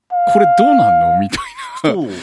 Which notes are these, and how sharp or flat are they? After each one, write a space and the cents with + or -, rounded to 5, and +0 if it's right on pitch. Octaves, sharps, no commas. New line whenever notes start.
F5 +5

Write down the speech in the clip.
これどうなんの？みたいな。